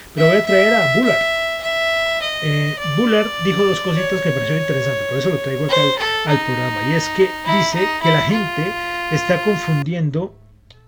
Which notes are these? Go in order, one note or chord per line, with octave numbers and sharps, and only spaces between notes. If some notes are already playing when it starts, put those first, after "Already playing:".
E5
E5
E5
E5
D#5
D5
C#5
C5
A4
D#4
E4
D#4
E4
F4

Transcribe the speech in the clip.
pero voy a traer a Bullard. eh, Bullard dijo dos cositas que me pareció interesante, por eso lo traigo acá al, programa. Y es que dice que la gente está confundiendo